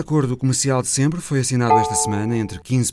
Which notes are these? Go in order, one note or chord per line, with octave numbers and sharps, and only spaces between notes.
A4 F#5 A5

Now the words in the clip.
acordo comercial de sempre foi assinado esta semana entre 15